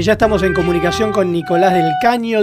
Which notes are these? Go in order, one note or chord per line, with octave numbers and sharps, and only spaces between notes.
G4
F#5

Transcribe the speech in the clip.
y ya estamos en comunicación con Nicolás del Caño,